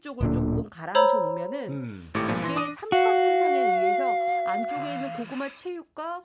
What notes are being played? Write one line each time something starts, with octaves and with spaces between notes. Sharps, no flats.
D1 A#2 D3
C5 C#5 A#5 B5 E6
G#1 A2 G4 D6 C#7
G2 A#2 F3
E3 C6 A#6
D4 D6 D#6 D#7
F#4 F5